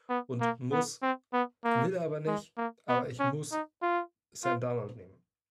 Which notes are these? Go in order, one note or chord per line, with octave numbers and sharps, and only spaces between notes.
B3
A#3
B3
C4
B3
A#3
G#3
A#3
B3
C#4
D#4
F4
F4